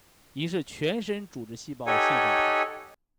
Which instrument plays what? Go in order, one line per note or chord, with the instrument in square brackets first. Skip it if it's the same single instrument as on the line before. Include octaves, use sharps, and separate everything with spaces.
[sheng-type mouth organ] D#4 G4 A4 C#5 F#5 G#5